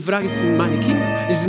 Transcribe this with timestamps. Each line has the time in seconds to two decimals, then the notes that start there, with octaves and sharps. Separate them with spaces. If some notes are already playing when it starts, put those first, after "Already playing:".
0.22 C#2 A2 A#3 D#5
0.89 D#4 D5 A5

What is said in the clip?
Frage ist, sind meine Kinder, es ist